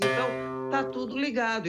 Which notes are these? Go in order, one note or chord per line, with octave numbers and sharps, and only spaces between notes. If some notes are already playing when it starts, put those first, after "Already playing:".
C3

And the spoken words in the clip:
Então, está tudo ligado.